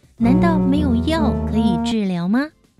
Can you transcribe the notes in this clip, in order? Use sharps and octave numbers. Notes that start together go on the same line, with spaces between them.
A#1 F#3
E2
D#2 A3
A#3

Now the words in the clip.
难道没有药可以治疗吗？